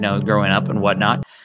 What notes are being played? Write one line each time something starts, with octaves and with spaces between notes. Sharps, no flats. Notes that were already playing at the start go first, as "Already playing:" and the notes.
Already playing: F#3 A3
C#3
C#3
F#3
A3
C#3
C#3